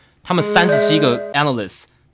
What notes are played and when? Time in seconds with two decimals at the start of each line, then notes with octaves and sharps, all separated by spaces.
0.40 G#3
0.69 D5 E5